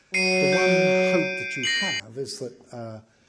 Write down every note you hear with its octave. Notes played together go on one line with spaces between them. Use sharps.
F#3 C7 C#7 D#7
G6 D7
A#6 C7 F#7